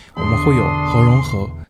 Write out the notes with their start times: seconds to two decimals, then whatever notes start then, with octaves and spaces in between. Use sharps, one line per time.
0.17 E2 B2 D3 D4 C6 D#6